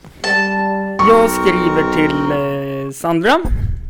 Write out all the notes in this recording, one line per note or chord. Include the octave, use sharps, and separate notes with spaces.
G3 A5
B1 C4 A#4 C#6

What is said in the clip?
Jag skriver till eh, Sandra.